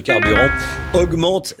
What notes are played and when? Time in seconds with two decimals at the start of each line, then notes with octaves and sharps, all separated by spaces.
0.09 F4
0.22 D#4
0.36 C#4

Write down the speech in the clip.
carburant augmente